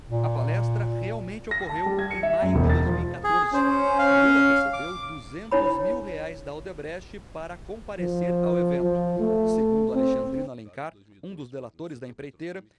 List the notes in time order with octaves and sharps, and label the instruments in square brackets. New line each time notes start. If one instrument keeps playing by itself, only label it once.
[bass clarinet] A#2
[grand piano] A#6
A5
G3
G#6
C#7
E5
F#2
E1
A6
F3
[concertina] G#4
[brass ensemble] C#4 [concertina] C5
[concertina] F5
D6
[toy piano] D4 E4 C#5 B5
[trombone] F3
F3
A3
C4